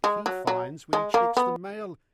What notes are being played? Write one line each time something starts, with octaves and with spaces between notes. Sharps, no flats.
G#3
F#3
F#3
G#3
A#3
B3